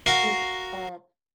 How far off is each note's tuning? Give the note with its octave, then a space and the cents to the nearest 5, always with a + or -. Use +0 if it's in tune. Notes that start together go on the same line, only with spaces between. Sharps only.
F#4 +0 A#4 +0 F5 +0